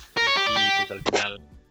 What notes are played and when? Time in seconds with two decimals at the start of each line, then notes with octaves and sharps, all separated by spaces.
0.18 A#4
0.27 C#5
0.37 G4
0.46 D5
0.56 G4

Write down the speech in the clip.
y pues al final